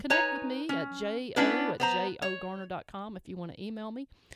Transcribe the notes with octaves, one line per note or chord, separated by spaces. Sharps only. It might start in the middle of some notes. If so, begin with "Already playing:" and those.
D#4 B4 C#5 G#5 A#5
C#4
B3 C#4 D4 E4 B4
B3 C5 A#5
C#5